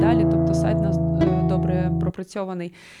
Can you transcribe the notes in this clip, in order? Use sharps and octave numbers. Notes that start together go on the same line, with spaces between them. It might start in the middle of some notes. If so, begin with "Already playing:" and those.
Already playing: E2 C#3 E3 E4
E4
F#4